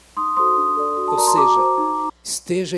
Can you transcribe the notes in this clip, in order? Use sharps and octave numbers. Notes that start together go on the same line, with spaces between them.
D#4 C6 D#6
F#4 A4 C5 C6 D#6
D4
A4 D5
F#4
A5
A#4 D5 A#5
C6
F#4 A#5 D6
C5
D#4